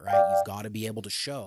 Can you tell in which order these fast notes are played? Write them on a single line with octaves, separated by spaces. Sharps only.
F5 G5 D5